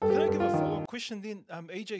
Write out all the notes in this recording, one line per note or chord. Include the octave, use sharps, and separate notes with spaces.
G2 A4
G4
A4
G2
F4
D#3